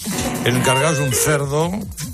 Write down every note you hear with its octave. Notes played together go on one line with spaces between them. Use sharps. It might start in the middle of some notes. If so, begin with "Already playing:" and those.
D#2 B2
B2 F3
A#5
C5
G#4 A#4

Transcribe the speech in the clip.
El encargado es un cerdo,